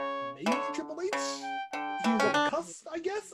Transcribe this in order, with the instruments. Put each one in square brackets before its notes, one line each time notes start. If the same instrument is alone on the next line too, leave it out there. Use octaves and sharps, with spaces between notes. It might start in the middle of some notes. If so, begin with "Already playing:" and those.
Already playing: [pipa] C#3 [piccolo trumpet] C#5
[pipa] E3
[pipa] D3 [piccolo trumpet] C#5
[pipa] C#3 [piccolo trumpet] C#5
[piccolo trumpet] G5
[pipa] D3 [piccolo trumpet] G5
[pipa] E3
C#4
D4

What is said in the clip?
maybe Triple H. He was on the oh. cusp, I guess.